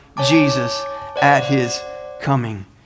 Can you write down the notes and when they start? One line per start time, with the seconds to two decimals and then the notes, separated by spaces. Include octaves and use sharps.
0.17 C#5 G#5 A5 D6
1.16 C5 D5 F#5